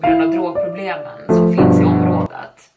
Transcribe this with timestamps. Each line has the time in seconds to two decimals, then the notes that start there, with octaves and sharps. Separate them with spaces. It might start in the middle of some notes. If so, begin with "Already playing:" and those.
0.03 E4 F5
0.55 D5
1.29 F3 A3
1.57 G2 B2 F3 G3